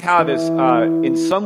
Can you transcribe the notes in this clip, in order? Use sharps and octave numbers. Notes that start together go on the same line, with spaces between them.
E3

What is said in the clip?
have is, uh, in some